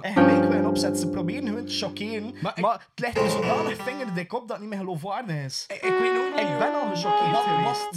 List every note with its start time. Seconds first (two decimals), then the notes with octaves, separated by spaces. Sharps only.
0.16 G2 F3 C#4 G5
3.16 F2 A2 C#3 G#3 C4
3.43 D2 G#2 B2 E3
3.80 G3
5.84 F#4
6.35 D4
7.04 G#4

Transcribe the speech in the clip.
En gelijk weer een opzet. Ze proberen gewoon te chockeren. Maar, het ligt er zodanig vingerdik op dat het niet meer geloofwaardig is. Ik, ik weet ook niet... Ik ben al gechoqueerd wat, geweest.